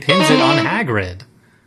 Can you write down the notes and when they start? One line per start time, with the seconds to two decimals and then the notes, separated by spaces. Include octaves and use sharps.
0.10 C#5
0.20 D#4
0.29 C4
0.39 E4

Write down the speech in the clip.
pins it on Hagrid.